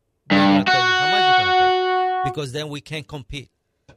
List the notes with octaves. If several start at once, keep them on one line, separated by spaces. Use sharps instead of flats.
G2
F#4